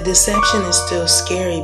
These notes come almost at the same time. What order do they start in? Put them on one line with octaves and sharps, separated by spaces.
D6 C#6 F#6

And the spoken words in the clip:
deception is still scary